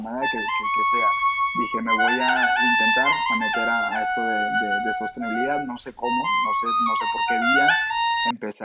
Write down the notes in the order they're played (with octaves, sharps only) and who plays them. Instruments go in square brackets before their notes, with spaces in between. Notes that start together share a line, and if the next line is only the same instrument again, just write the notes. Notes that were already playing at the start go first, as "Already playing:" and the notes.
[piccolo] A5
A5
C6
C#6
C6
F#5
A5
A#5
F#5
A5
F#5
A5
C6
A#5
C6
A5
F5
A5
F#5
F5
F#5
F#5
A#5
C6
C#6
D#6
C#6
A#5
A#5
F#5
F5
F#5
A5
A#5